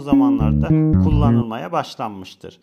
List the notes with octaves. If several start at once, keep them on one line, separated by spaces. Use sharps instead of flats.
C#4
D2
D#3
F#2
A#1
A#2